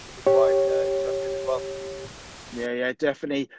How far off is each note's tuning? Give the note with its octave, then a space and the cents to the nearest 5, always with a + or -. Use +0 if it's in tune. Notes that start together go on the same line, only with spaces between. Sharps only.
G4 +0 C#5 -10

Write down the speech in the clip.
should be quite uh, interesting as well. Yeah, yeah, definitely.